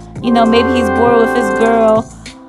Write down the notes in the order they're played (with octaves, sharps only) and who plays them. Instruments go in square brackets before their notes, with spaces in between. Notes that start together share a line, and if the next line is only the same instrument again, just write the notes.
[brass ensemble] C4 D4 F#4 G4 A4 C5